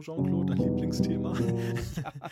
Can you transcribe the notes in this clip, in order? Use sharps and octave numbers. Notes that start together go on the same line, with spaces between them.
F#2 C#3 F#3
E2 B2 G3 B3 D#4
E2 B2 G3 B3 D#4
A#2 F#3 A#3